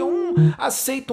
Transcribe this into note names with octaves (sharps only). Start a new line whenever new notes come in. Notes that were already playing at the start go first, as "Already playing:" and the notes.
Already playing: F4
D#3